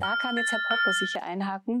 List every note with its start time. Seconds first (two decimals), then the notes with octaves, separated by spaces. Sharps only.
0.03 F6
0.37 A6
0.71 F6